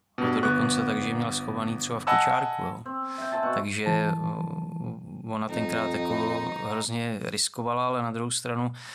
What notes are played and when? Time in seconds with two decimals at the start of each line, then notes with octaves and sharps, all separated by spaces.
0.18 G2 B2
0.43 G1 B3 C#6 F#6
2.07 D#5 F#5 G#5 A5 B5 E6
2.86 C4
3.18 E5 G5
3.31 C5 E5 G#5 A5
3.43 B2 F#5 C#6
3.86 E3 A5
5.49 F2 D#4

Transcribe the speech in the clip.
A to dokonce tak, že měla schovaný třeba v kočárku. Jo. Takže uh, ona tenkrát jako hrozně riskovala, ale na druhou stranu